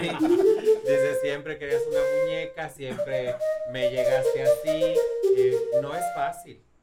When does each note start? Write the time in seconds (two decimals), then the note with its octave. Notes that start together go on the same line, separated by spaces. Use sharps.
0.20 D#4
0.28 F4
0.37 G4
0.45 A4
0.66 A4
0.86 C5
1.71 A#4
1.92 C5
2.98 D5
3.12 D#5
3.26 D#5
3.40 D#5
3.82 D5
3.97 D#5
4.04 D5
4.11 C5
4.24 A#4
4.46 D5
4.67 D#5
4.81 C5
4.95 A#4
5.23 G4
5.38 G4
5.51 A#4
5.72 D5
5.94 F5